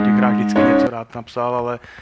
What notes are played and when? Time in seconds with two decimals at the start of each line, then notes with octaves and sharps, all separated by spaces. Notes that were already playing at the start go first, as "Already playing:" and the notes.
Already playing: G#2 G#3 D#4
0.56 G#2 G#3 C#4 D#4 C#5